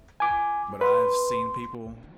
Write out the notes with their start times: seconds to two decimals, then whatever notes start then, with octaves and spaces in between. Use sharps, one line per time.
0.20 G#5 D6
0.81 B4 C6